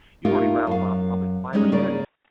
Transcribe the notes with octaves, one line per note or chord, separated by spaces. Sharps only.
A3 A#3 D#4 F4 G4 A#4
F#2 F5
G3 G#3 C#4 D#4 F#4 G#4
C#3 A#3 C#4 G#4 D5